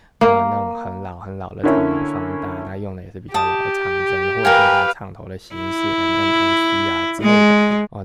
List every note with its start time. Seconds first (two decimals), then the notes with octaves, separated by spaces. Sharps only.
0.21 A#3
1.63 D3 A#3 C#4 E4
3.34 G4 A5 D#6
4.45 A#4 B4 F5 G5 G#5
5.55 E4
7.21 G#3